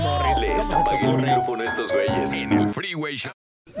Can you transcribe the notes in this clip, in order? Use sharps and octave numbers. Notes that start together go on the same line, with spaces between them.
G5
D4
G#5
C3
F#5
G#6
C#5
C#2
G#2